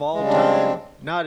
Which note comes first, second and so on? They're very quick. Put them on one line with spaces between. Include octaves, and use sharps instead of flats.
G#3 C#3 G3 D4 C4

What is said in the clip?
all time, not